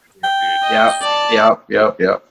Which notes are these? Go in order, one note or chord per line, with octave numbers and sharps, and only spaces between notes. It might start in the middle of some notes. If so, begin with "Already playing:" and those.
G5
D#5
D5 A5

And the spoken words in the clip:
Yeah, dude. Yeah, yeah, yeah, yeah.